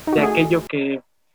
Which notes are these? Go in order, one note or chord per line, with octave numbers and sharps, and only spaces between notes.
D#4
F#4
A3
G#4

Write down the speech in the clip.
de aquello que,